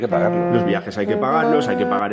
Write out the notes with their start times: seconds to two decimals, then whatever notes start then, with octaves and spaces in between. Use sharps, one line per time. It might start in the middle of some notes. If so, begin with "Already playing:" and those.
0.11 F3
1.06 G#3
1.30 A#3
1.42 A#3
1.55 B3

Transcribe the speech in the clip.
que pagarlos. Los viajes hay que pagarlos, hay que pagar